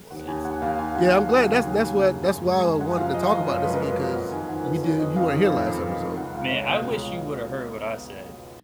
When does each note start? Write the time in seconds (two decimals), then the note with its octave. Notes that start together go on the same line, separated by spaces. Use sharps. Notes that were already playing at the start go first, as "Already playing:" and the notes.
0.11 D#2 F#5
0.28 D#2 G#5
0.45 D#2 F#5
0.62 D#2 F5
0.79 D#2 G#5
0.95 D#2 F#5
1.12 F#3 F5
1.29 F#3 F#5
1.46 C#3 G#5
1.60 D#2 F#5
1.73 G#5
1.80 D#2
1.97 C#3
2.13 F#2
2.30 F#2
2.46 G#3
2.63 F#2 G#5
2.81 F#2 F#5
2.97 F3 F5
3.14 F3 D#5
3.23 F5
3.31 F3 D#5
3.48 F#2 C#5
3.65 F3 B4
3.74 A#4
3.82 F#2 B4
3.98 F3 F5
4.15 F2 F#5
4.32 D#3 G#5
4.49 D#3 F#5
4.66 F2 B4
4.83 D#3 C#5
4.99 F2 D#5
5.16 F2 F5
5.33 D#3
5.50 F2
5.67 F2
5.84 F2
6.01 F2
6.17 C#2 F#5
6.34 C#2 F5
6.51 C#2 C#5
6.68 B2 D#5
6.85 C#2
7.01 C#2